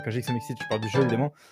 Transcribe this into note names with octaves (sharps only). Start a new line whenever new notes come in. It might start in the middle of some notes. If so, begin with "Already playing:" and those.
Already playing: D3 G5
A5
G#5
A#5
A5
C3 E3 G3 A#3 A5
G#5
G5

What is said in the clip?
Quand je dis que ça m'excite, je parle du jeu évidemment.